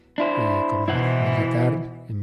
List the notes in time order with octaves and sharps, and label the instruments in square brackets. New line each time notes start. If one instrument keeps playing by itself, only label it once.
[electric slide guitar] D4 E4 C5
[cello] B2 E3 [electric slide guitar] E4 C5 F#5